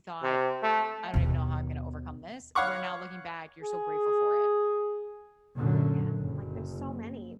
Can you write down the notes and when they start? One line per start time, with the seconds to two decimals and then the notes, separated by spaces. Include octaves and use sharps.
0.23 C3
0.63 A3
1.14 D#2 B2
2.55 C#5 F5 F#5 B5 C#6 D6
3.61 G#4
5.57 F#2 A#2 D3 F#3
6.19 F#1